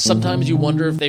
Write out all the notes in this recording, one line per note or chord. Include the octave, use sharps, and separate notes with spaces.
A2
C3
D#3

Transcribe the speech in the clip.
sometimes you wonder if they